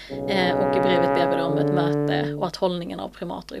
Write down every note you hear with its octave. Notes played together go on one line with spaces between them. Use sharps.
B1 C#3
D3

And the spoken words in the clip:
Eh, och i brevet ber vi om ett möte och att hållningen av primater i